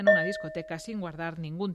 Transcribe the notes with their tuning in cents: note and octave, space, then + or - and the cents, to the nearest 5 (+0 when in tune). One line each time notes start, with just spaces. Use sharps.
D#5 +15